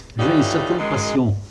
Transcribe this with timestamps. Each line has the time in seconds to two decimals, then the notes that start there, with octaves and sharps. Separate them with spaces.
0.18 A2 E3 G3 D#4 F4
0.76 F#2 D#3 G#3